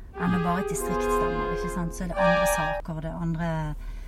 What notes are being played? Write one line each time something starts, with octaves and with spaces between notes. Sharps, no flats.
G4 G#4
B3 F4 G#4 C5
D5 G5 G#5 A#5